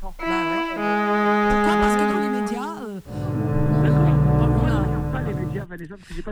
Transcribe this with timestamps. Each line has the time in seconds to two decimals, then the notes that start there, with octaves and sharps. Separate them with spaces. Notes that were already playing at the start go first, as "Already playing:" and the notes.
0.21 E4
0.80 G#3
3.05 B1 G#2 D3